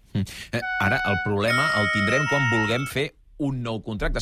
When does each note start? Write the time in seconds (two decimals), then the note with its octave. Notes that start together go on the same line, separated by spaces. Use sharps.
0.62 F#5
1.48 D#5 E6 F6 C#7
2.09 D#5 E7
2.27 A#5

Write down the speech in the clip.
Mm. Eh, Ara, el problema el tindrem quan vulguem fer un nou contracte.